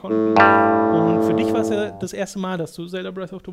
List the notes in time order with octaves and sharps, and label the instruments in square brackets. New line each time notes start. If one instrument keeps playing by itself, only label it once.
[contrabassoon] A2
[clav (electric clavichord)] G2 G3